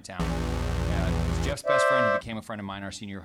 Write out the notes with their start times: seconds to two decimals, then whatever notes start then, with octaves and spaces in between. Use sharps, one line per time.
0.20 A#1 E2
1.66 C5 D5 E5